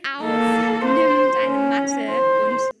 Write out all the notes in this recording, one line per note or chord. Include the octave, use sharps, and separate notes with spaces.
A#3 A4
C5
C#4
C5